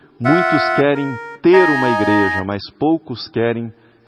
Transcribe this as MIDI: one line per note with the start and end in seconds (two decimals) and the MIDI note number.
0.25 0.80 65
0.25 0.80 76
0.25 0.80 78
0.94 1.35 70
1.53 2.39 63
1.53 2.39 75
1.53 2.39 80
1.53 2.39 82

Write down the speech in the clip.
muitos querem ter uma igreja, mas poucos querem